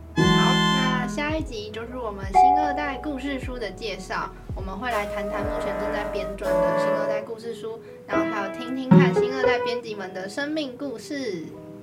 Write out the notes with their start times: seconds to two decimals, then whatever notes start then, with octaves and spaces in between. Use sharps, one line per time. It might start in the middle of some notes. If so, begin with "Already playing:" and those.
0.17 E3 F#3 G#3 A5 C6
2.34 G4 F#5 G#5
4.92 D#5
5.31 E2 G2 D3
6.43 E3 A3 D4 C#5
8.13 E4
8.91 F#3
9.16 G#4
9.43 B4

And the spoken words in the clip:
好，那下一集就是我们新二代故事书的介绍。我们会来谈谈目前正在编撰的新二代故事书，然后还有听听看新二代编辑们的生命故事。